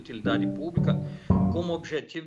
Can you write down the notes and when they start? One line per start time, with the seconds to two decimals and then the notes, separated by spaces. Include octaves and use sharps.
0.24 C3 G3 D4
0.77 G2 D3 F#3
1.30 F#2 F#3 A#3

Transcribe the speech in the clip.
utilidade pública, com o objetivo